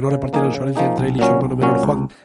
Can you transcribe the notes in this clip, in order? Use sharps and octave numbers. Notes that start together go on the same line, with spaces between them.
C#3
F3 A#3 D#4 G#4
C#3
F3 A#3 D#4 G#4
B1
A#2 F#3 C#4
B1
A#2 F#3 C#4
C#2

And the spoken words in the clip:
no repartieran su herencia entre él y su hermano menor Juan,